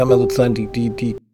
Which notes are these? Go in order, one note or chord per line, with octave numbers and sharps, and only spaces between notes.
G4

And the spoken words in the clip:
haben wir sozusagen die, die, die